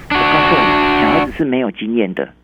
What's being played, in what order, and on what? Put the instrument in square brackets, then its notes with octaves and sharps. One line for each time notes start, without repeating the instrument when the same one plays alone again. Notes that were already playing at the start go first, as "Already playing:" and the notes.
[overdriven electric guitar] D4 F#4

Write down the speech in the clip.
我告诉你，小孩子是没有经验的，